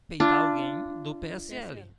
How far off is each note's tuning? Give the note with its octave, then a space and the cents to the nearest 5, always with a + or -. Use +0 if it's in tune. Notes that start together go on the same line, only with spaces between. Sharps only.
D4 +0 F4 -30